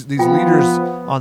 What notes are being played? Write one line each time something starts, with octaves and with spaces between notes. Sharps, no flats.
F3 B3 F4 G5